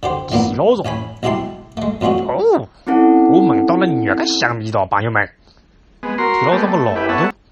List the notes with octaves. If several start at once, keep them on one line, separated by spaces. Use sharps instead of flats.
D3 G4 C5
E2 A#2 A#3 B3
A1 C#4 G#5 B5
B1 G#3 E4 G4 A5 C6
G#3 A3
F2 A#2 G#3 C#4 F#4
C4 C#4 E4 A4 F#5
G#3 B3
F#4 A#4 C6
G#3 A3 B3 G4
A3
E4 G4 B4
B3 A4 C#5 E5 F#5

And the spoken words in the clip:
地老虫。哦，我闻到了肉个香味道，朋友们。地老虫个老大